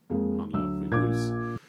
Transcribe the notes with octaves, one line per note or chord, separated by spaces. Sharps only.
F2 G#3 A#3
D2 F#3 E6
A#1 A#2 D6 G#6